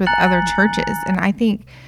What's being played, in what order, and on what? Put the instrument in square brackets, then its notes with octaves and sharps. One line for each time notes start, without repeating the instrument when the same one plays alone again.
[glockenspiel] G#5 A#5 F#6 A6 C#7 F#7